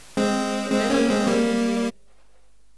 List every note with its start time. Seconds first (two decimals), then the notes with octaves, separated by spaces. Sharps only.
0.17 G#3 C4
0.72 G#3 C4
0.90 A#3 C#4
1.08 G#3 C4
1.27 G3 A#3